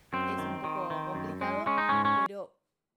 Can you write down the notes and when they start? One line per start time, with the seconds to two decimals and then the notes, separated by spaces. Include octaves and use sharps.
0.13 F#2 C4
0.39 D#3
0.64 D#3
0.90 D#3
1.15 F#2
1.41 G#3
1.66 G#3 C#4
1.78 D#4
1.89 G#2 C#4
2.05 C#4